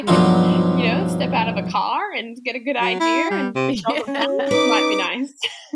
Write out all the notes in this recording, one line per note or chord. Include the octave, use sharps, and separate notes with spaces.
B1 G2 F3 F#3 F4
F#3
E4
G3
C3
C#4
D#4 B4 D6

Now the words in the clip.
can, yeah. you know, step out of a car and get a good idea and yeah. it might be nice.